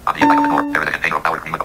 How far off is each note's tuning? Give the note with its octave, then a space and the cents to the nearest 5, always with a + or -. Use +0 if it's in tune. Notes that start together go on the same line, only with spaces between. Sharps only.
D4 -35 A5 +35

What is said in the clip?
On the inside of the door, there is a container of sour cream with a